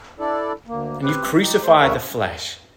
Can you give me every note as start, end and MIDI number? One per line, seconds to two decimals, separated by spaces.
0.19 0.52 62
0.19 0.52 64
0.19 0.52 69
0.19 0.52 74
0.67 0.99 38
0.67 0.99 58
1.03 1.31 60
1.03 1.31 67
1.03 1.31 71
1.41 1.62 63
1.41 1.62 67
1.63 1.74 57
1.63 1.74 72
1.80 1.93 38
1.80 1.93 49
1.80 1.93 70
1.80 1.93 73
1.80 1.93 76
1.80 1.93 78